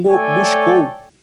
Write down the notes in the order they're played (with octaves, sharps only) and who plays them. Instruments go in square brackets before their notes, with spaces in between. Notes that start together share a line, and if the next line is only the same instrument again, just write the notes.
[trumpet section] A3 A4 C#5 D5 G5 G#5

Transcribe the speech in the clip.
buscou